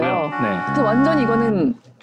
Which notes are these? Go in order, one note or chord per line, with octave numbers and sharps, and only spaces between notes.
D4
C#4 F#4
C#2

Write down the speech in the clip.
그래요? 네. 그래서 완전히 이거는